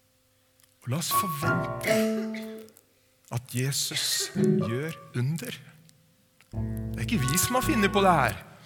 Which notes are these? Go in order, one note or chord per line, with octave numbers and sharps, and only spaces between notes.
C#6
A#1 C3 F6
A3 E5
A#6
C3 D#3 E3 G3 G#3 F#4
C#5 D6
B1 A2
F#4
B1 A#2 G#3